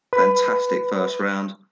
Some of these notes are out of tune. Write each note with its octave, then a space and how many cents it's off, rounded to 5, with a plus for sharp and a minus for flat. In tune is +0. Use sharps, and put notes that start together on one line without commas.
B4 +0 B5 +20